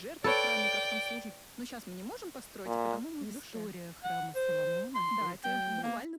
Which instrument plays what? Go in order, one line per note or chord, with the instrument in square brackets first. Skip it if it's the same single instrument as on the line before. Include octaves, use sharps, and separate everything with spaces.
[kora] A4 B4 C#5 [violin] D5 G5
[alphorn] A#2
[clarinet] F#5
C5
C6
G5
A#3